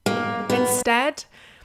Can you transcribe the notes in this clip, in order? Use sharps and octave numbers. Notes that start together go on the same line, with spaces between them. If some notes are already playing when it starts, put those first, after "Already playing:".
A#3
B3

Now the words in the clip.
Instead,